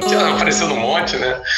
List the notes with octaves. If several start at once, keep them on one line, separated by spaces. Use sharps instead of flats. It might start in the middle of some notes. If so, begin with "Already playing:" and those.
G#3 F#4